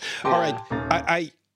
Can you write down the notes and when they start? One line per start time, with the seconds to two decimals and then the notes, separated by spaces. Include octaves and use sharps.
0.25 G4 G5 A5 C6 D6
0.70 D#1 A#3 C#4 A#5 A6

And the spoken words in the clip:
yeah. all right, I, I